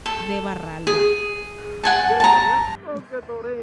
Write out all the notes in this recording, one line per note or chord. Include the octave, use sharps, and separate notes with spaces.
A4
G#4
F#5 G#5 A5
A5 A#5